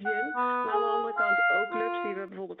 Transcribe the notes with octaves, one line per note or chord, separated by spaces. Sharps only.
F#5
B3
G#4
F5
F4